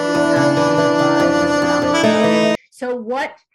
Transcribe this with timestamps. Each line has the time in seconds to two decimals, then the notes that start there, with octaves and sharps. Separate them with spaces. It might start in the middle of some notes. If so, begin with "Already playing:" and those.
Already playing: E3 D4
0.15 E2
0.36 C#3
0.57 E3
0.78 E3
0.99 C#3
1.20 F2
1.41 F2
1.62 F2
1.82 F2
1.93 E4
2.03 A3 D#4
2.24 E3